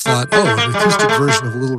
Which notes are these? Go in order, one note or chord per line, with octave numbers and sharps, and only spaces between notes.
A3
G#3
A3
A#3
G3
G#3
G3
G#3
A3
A3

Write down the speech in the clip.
thought, oh, an acoustic version of Little